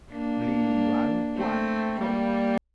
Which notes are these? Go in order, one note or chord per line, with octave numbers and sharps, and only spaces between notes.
A#3 D4
A3 C4
G3 A#3